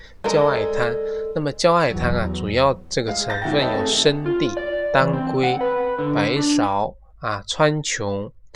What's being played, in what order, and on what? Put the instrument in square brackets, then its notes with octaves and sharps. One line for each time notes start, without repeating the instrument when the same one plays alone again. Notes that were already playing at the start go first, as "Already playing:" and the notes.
[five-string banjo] G#3 A#4 [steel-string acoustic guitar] A4 D5 D#5
[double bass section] E2 [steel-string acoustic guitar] F#3
[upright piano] G#3 F5
G6 A6 A#6
B1 D#3 E5 F#5 G5
B4 C#5 D#5 E5 G5 A5
C3 A3 G#4 A4
[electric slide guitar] F4
D5
E3
C4
F#5
B4
D3
D4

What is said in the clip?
焦艾汤，那么焦艾汤啊，主要这个成分有生地、当归、白芍啊、川穹、